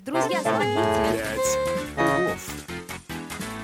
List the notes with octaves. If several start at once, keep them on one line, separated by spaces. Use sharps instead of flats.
C3 C5
A4
C5
A2 A4
G#4
A2
C5
C#3 D#5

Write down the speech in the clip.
Друзья, звоните. Пять углов.